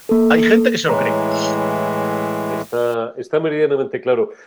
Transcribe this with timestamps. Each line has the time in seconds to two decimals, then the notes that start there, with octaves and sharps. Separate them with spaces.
0.09 A#3 A4
0.88 A2 E3 G#3 C#5 A#5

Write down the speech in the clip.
hay gente que se lo cree. Está, está meridianamente claro.